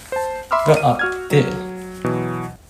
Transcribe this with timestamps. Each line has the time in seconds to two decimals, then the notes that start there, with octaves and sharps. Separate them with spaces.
0.12 C5 A5
0.51 E5 B5 C6 D6 E6 F6
0.77 D#7
0.99 F#4 F6 G#6
1.31 F#3
2.04 B2 E3 F#3